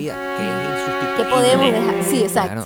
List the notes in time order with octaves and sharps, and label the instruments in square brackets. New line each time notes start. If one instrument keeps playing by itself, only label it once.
[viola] C#4 F#4
[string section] F3 G3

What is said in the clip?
vida. Que es Ujú. insustituible. ¿Qué podemos dejar? Sí, exacto.